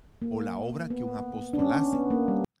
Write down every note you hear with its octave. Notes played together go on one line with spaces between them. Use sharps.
A#3
B3
D4
C#4
C#4
B3
A#3
G3